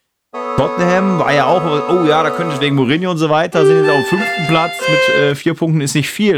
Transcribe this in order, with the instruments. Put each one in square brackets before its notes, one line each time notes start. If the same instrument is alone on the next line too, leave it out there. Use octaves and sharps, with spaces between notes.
[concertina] B3 A4 C#5 E5 D#6
[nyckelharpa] G4
A5
F5
C5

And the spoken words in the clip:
Tottenham war ja auch, oh ja, da könnte es wegen Mourinho und so weiter, sind jetzt auf dem fünften Platz mit äh, vier Punkten, ist nicht viel.